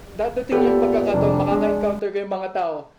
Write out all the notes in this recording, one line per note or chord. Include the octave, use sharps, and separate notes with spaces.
A#2 B3 G4 A4
F1 D4
G#3